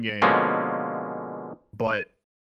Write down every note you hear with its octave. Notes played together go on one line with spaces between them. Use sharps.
B2 D3 F3 G#3 A#3 C#4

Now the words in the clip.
game, but